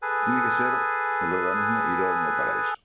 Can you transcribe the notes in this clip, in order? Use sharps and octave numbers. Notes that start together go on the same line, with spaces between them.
G#4 A4 B4 G#5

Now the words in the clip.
Tiene que ser el organismo idóneo para eso.